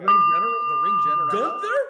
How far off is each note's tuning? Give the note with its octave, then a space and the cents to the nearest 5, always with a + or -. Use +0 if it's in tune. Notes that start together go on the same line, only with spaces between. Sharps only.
D6 +35